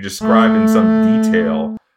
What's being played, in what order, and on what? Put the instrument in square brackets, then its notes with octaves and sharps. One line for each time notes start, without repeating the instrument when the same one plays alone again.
[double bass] A3